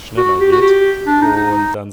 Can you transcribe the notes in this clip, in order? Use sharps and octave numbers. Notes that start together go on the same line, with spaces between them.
F#4
G4
F#4
G4
D4
D#4
D#4
D#4